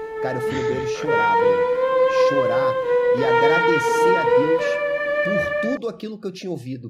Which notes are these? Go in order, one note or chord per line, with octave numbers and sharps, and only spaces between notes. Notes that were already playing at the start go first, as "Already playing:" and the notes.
Already playing: A4
A#4
B4
C5
C5
B4
A#4
A#4
B4
D5